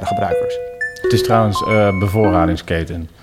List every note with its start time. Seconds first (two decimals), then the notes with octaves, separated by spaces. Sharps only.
0.07 F5
0.31 B4
0.81 A6
1.04 F#4
1.31 F#5
1.55 C6
1.71 C#7
2.24 D#4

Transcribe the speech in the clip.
de gebruikers. Het is trouwens uh, bevoorradingsketen.